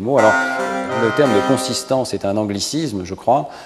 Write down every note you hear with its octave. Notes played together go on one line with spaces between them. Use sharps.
C3 F5
G3 C4
C3 D#5
G3 C4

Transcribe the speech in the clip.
mots. Alors, le terme de consistance est un anglicisme, je crois.